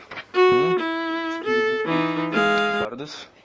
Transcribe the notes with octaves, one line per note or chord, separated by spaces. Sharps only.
F#4
E4
A4
E3 D#4
G#3 F5